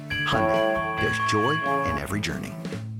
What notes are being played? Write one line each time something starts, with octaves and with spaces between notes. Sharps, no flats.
G#6 D7 F#7
A2 C#6
G#6 D7 F#7
C#6
G#6 D7 F#7
C#6
G#6 D7 F#7
C#3 C#6